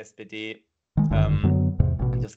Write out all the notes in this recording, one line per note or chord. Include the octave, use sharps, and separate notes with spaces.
D#3 G#3
G1 F#2 D3 D#3
F#2 D3 F#3 B3
E2 G#2 C3
A1 B2